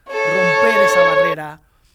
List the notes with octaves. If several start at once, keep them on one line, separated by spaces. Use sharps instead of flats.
A4 C#5